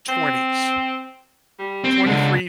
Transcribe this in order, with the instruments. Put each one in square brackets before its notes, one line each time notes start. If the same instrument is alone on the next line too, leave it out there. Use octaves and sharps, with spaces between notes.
[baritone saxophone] C4
G3
[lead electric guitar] C4
[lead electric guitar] C#2 G#3 [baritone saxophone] D3